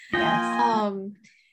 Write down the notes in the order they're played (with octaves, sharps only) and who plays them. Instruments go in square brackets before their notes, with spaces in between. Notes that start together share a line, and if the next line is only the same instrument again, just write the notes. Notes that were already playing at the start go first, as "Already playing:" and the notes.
[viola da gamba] A#3 [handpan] F4 [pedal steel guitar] D#5 G5 [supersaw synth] G#5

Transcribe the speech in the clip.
Yes. Um,